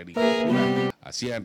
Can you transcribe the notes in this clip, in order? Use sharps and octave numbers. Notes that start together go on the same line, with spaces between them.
A#3 G#4 A#4 B4 E5
C3 G3 B3 C4 G4